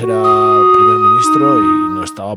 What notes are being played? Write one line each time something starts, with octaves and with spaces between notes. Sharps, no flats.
F#4
D#6
D#4